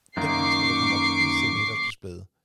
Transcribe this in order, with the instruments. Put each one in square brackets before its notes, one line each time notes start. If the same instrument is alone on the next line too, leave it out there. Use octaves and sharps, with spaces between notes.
[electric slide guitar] F#2 D#3 A#3 [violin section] C#6 D6 C7